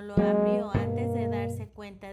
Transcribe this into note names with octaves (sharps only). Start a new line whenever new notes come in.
F#3 G#3 A#3 C4
G2 B2 A#3